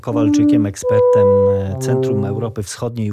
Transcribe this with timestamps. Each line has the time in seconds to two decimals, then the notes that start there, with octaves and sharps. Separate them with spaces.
0.13 D4
0.85 B4
1.69 C3